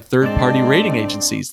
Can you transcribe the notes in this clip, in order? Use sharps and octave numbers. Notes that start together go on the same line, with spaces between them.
G#2 G#3 C4 D4 D5 D#5 A5